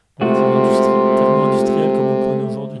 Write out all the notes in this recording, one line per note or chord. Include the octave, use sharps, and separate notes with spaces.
C3 G#3 A3 F4 F#4